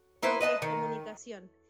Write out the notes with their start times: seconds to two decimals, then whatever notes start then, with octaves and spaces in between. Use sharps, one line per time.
0.23 A#3 E4 B4 C5
0.41 B4 D#5 F#5 A5
0.62 D#3